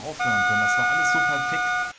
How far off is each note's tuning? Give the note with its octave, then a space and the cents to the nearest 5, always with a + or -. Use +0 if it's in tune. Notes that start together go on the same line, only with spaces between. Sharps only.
F#5 -30 D#6 -40